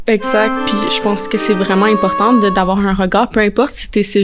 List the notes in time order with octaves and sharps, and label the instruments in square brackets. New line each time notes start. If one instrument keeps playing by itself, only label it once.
[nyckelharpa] C4 C5
D4 A4
D#4 G4
C#5